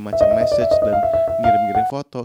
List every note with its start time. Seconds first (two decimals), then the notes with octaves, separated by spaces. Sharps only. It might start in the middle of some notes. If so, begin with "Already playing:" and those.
0.13 E5
0.21 D#5
0.31 E5
0.41 D#5
0.52 D5
0.61 E5
0.71 D#5
0.82 D#5
0.93 F5
1.03 E5
1.13 E5
1.28 E5
1.44 F5
1.75 F#5